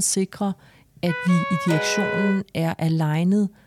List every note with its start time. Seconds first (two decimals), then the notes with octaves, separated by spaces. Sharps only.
1.08 B4
1.29 C#5
1.68 F#3 G#3 B4